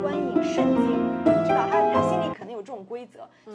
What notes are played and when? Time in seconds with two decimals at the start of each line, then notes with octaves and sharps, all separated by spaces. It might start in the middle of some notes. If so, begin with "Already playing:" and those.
Already playing: F2 C3 F3 G3 G4
0.13 F4
0.36 E4
0.58 F2 C3 F3 C4 C5
0.75 A#3 A#4
0.93 F4
1.26 G#2 E3 E4 E5
1.49 G4 G5
1.72 G#4 G#5
1.94 G#2 E3 C5 C6